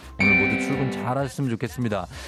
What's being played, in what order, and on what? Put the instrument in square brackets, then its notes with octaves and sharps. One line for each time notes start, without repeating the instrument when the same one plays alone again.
[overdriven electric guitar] G3 B3 [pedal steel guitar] C4 [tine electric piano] C#7 [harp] D7